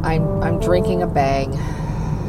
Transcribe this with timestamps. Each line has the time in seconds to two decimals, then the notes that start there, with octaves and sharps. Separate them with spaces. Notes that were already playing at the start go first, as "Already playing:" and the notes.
0.16 G3
0.60 A3